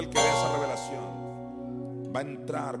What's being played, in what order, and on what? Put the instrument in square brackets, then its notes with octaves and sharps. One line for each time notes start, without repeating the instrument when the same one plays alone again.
[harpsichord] A#4 C#5 D5 F5 G5 A5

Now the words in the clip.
el que vea esa revelación va a entrar